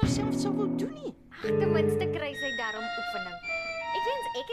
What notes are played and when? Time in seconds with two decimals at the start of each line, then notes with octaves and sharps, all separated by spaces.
0.02 B2 E3 C4 C#4
1.44 G2 D3 G#3 A4
2.35 A#6
2.79 F5
3.44 E5 D7
3.82 A#5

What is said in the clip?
haarself sou wou doen nie. Ag, ten minste kry sy daarom oefening. Ek wens ek